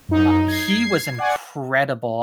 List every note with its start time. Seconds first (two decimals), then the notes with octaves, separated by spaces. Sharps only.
0.09 F#2 D#4
0.48 G#6 C7
1.18 D5 F#5 G#5 C#6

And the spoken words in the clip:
uh, he was incredible.